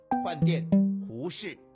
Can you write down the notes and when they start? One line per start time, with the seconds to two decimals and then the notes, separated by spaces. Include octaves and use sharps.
0.11 B3 G5
0.42 E3
0.72 G3